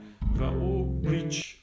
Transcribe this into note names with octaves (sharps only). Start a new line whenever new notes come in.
D#1 G#1
C2 F2
D3 E3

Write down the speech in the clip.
hmm. və o bridge,